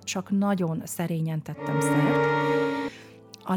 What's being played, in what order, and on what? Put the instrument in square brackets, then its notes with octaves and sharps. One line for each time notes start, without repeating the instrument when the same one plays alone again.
[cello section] D3 C#4 D4 A#4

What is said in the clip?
csak nagyon szerényen tettem szert, a